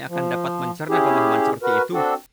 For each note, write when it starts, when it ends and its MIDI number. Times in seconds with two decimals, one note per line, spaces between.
0.08 0.71 53
0.89 1.50 61
0.89 1.50 64
0.89 1.50 67
0.89 1.50 68
1.63 1.82 66
1.63 1.82 70
1.63 1.82 71
1.93 2.14 60
1.93 2.14 62
1.93 2.14 66
1.93 2.14 69